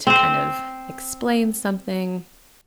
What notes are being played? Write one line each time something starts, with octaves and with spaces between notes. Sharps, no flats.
C4 C5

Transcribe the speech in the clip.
to kind of explain something.